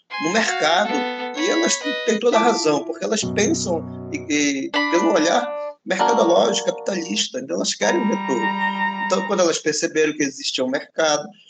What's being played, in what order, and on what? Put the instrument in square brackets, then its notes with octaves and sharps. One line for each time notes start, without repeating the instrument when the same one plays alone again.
[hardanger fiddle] G#5 C6
F#4 F5
B3 A4
C#5 B5
B4 D#5
[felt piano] E4 F4 [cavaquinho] E5 A5 D6
[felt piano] F#2 B2
[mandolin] D4 B5
[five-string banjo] A#3 D4 F#4 A#4
[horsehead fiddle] G3 A#5